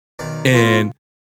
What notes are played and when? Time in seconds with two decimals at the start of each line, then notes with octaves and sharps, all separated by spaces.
0.19 B1 D#3 D5
0.52 F2 B3 F4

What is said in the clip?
and